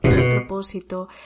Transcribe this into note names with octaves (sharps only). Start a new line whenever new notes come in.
B2
F#2
B2